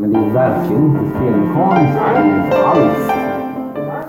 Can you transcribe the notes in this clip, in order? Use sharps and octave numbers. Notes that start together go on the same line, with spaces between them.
G2 G5
F3
F3
D3
G2
G2
F3
C4
F5
D3 G5
A3
G2 F5
G2
C5
G2 D5
A3 D5
F5
C4
G5
C4
C4
C4
D3 D5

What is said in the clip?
Men det är verkligen inte spelmekaniskt. Det är ju inte alls som ett Wolfenstein. Nej.